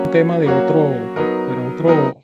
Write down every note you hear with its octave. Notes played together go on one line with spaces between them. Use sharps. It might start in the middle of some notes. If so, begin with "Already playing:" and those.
Already playing: F#3 A#3 C#4 F#4 C#5
F#3 A#3 C#4 F#4 C#5
F#3 B3 D#4 A#4
F#3 B3 D#4 A#4